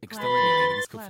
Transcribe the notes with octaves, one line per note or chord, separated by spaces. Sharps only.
B4 B5 C6 A6